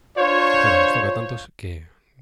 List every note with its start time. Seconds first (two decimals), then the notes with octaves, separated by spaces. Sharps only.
0.18 D4 F4 C5 C#5